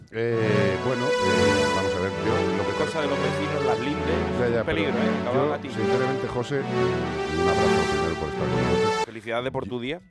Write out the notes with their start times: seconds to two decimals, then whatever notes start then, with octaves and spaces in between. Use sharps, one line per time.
0.28 B2 F#3 A3 C#5
0.72 B4
1.17 G2 D3 F#3 A3
2.06 F#2 E3 G3 A4
2.50 B4
2.95 F#2 D3 G3 C#5
3.40 A4
3.84 E2 C#3 F#3 A3
4.73 G2 F#3 A3
5.63 A2 G3 G4
6.52 B2 F#3 A3 F#4
6.96 G4
7.41 A2 F#3 A3
8.31 E2 B2 F#3 A4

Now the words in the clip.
Eh, bueno, eh, vamos a ver, yo lo que te- Cosa de los vecinos, las lindes, Ya, es ya, un peligro, ¿eh? Acaban yo, a tiro. Sinceramente, José, mm, un abrazo lo primero por estar con nosotros. Felicidades por tu día.